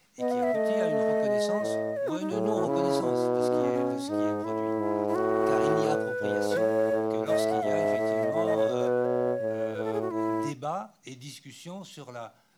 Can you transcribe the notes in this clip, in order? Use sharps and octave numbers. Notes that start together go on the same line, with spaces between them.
B3 D#5
F#5
E5
A3 D#5
A3
G#3
A2
C#5
D#4
D#4
A2 G#4
G#4
F#4
C#3 E4
B2
D#4
D#4
C#4
C#4
G#2 D#4
A2 E4
G#2
E4
A2 F#4
B4
G#2
B4
A2 C#5
A2
A2 D#5
E5
F#5
G#2 E5
A2
D#5
A2 E5
D#5
C#5
B2
C#5
B4
C#5
A2
A2 B4
A4
G#4
F#4
A2 E4